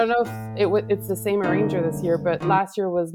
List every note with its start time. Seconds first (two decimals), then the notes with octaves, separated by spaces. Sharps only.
0.25 A2
1.44 C2 F#2 D3 A#3 D#4 E4
2.40 D#3 F3